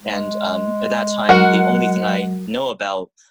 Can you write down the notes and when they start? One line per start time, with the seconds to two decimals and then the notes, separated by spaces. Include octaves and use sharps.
0.03 G#3
1.29 F#3 F#4 A#4 F#5